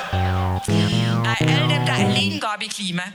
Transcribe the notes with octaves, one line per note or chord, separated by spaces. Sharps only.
F#2 G5
G#2 E3 G#3
A#2
B2 D#3
G#2 G3